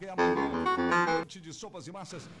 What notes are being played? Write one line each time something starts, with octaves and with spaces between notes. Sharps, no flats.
F2
C#2
E2
F#4
F2
F3
E3